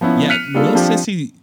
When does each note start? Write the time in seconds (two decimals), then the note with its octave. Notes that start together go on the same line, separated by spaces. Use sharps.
0.01 F3 B3 C#4 E4
0.30 F6 F#6 B6 C#7 D#7 F7
0.54 G3 A#3 D4 F4 G#4 A4
0.75 F3 C4 D4 F4 G4